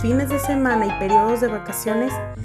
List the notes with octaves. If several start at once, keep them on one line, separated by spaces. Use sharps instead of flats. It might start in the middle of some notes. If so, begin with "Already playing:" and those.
Already playing: F3
C#3
F#3 C#5
G5
A#2
E3 A5
C#3 G#5
F#3 A5
A#2
F3
A#2
G#3
B2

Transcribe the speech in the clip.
fines de semana y periodos de vacaciones